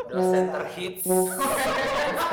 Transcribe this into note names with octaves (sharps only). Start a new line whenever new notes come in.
F#3
F#3